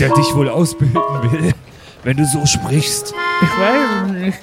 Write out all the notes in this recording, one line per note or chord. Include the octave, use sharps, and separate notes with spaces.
E4 B4 D5 A#5 B5 C#6
G#4 D#5 E5 B5 C#6
B4
G5
G#4
F4 C6
A#3 A4